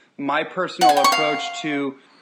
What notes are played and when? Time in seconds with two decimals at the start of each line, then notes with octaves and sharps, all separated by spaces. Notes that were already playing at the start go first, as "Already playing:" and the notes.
0.81 F#5
0.89 G#5
0.97 G5
1.04 C#6
1.12 F5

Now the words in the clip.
my personal approach to